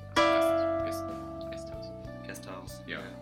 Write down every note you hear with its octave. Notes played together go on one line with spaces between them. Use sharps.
E4 D5 E5 F5